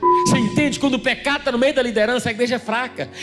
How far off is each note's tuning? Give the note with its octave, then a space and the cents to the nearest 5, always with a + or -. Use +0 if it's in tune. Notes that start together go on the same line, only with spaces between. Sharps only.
F4 +35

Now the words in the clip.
Você entende? Quando o pecado está no meio da liderança, a igreja é fraca.